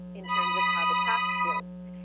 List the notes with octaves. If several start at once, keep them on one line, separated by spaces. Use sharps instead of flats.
B5 D#6